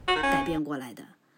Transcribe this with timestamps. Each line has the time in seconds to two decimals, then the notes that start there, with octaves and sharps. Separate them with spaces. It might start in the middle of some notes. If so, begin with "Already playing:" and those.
0.08 F#4
0.16 D#3
0.23 C#4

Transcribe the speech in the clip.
改变过来的，